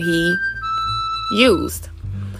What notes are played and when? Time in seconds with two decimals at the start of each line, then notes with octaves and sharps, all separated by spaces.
0.01 G6
0.62 E6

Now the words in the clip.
he used.